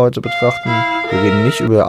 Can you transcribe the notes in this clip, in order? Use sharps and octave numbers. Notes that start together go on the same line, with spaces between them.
F5
E4 F5
A#4 E5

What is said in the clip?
heute betrachten. Wir reden nicht über